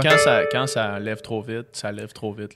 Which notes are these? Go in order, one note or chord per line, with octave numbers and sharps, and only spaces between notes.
G#4 A4 D5